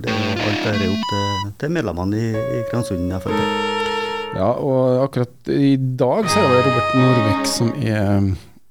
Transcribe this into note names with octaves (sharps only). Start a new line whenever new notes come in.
A2
D#4 F4
A3
B5
C#5
G#2 A4 A#4
G1 D#4 G#4 D#5
G#3 C#4 D#4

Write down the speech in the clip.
Det, alt dette er opp til, til medlemmene i, i Kransund Frp. Ja, og akkurat i dag så er det vel Robert Norvik som er